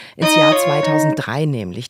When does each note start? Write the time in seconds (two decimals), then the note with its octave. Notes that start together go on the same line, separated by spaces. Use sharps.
0.22 D#4 D#5
0.52 F4 C#5
0.83 D#4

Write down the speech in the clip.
ins Jahr 2003 nämlich.